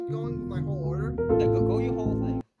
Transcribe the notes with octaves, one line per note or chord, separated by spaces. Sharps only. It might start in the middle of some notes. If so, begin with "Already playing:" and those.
Already playing: F4
D3
E1
E1
D3
D2
D2
E1
E1 A#4
A1 F4 A4
A2
A1
C4
A2
A1
C4